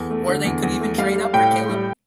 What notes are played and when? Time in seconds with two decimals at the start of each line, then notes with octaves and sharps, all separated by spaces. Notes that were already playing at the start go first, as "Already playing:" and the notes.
Already playing: E2 A4
0.10 A3
0.28 D3
0.45 E2
0.63 E2
0.81 A3
0.98 G3 F5
1.15 G3
1.33 A2 G5
1.51 A2
1.69 G3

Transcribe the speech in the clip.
or they could even trade up for Caleb